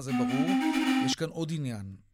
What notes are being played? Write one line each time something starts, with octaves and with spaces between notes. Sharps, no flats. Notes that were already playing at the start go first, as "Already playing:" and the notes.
B3
C4
C4
D#4
C4
D#4
C4